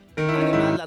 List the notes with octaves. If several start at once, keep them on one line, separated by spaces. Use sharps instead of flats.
D#3 A#4
E4
C#4
D#4
G#2 E4